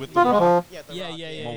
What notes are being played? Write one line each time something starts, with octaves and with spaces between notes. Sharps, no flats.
F4
B3
G#3
F3